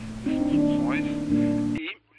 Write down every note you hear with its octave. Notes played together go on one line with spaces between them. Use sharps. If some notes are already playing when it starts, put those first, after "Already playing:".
Already playing: A#2 A3
C4 D#4
D4
D#3 G3 A#3 D4
A#2 G3 A#3 D4